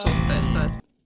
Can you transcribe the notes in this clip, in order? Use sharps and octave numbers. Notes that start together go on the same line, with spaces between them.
D#1 A1 C3